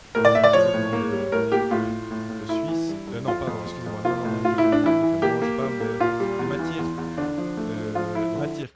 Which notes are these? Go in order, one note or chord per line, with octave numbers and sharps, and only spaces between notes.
A2 A#4
D5
A2 E5
D5
F3 C#5
A2
A#3
G3
A2 A#4
A#3 G4
A2 F4
A2
A2
A2
A3 E4
E3
G2
G2
F2 F4
F2
F2
F2
A#3 F4
A2
A2 F4
E4
A2
D4
E3 E4
E3
A#3 G4
A#3
G3
A#3
A#2 F4
G3
E2
E3
E2
E2
D3 D4
F3
A3
F3
F3 F4
F3 E4
D3